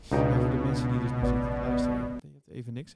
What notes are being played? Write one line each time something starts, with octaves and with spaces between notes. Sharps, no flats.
C#2 B2 D4 D#4 G5
A1 B3 D5